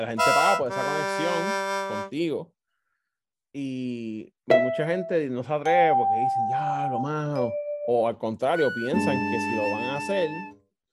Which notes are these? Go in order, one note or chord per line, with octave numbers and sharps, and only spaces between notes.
B4 E5 F5
G3
E5
G5
D5
F#6
G2 G#3 A5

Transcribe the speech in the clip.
La gente paga por esa conexión contigo y mucha gente no se atreve porque dicen, ya, lo más, o al contrario, piensan que si lo van a hacer,